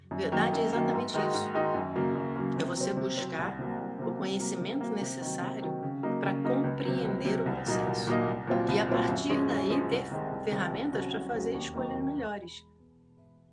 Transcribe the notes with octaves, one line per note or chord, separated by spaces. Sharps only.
F#2
D#3 F#3 A#3
F#2
D#3 F#3 A#3
G#2
D#3 G#3 D#4 F#4
G#2
D#3 G#3 D#4 F#4
F#2
C#3 F#3 A#3
F#2
C#3 F#3 A#3
C3
F#3 C4
C3
F#3 C4
C2
C3 F#3 A#3
C2
C3 F#3 A#3
C3
F#3 A#3
C3
F#3 A#3
C3
D#3 F#3
C3
D#3 F#3
C#3
F#3 A#3 D#4
C#3
F#3 A#3 D#4
C#2
C3 F#3
C#2
C3 F#3
C2
A#2 F#3 A#3 D#4
C2
A#2 F#3 A#3 D#4
C2
A#2 F#3 C4 F4
C2
A#2 F#3 C4 F4
F#2
F3 G#3 C#4
F#2
F3 G#3 C#4
C2
C3 D#3 G#3
C2
C3 D#3 G#3
C2
C3 F#3 C#4 F#4
C2
C3 F#3 C#4 F#4
D#2
D#3 F#3 A#3
D#2